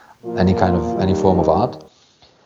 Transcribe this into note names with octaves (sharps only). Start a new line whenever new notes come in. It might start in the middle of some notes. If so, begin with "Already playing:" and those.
A#2 F3 A#3 F4
D#2 D#3 G3